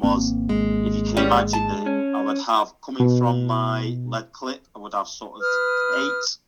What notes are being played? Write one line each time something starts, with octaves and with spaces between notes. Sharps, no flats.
G#1 A#3 C4
G#3
G3 B3 C#4
A5
C#4
B2
B4 D#6 F6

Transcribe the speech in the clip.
was, if you can imagine that I would have coming from my lead clip, I would have sort of eight,